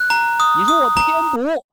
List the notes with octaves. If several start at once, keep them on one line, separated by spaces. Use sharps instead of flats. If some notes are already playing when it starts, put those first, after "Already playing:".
Already playing: F#6
A#5
D#6
D#6
A#5